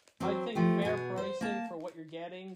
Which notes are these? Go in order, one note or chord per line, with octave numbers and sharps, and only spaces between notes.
F#3 C4
F3 A3 G4
B2 G#4
C5
A#3 A5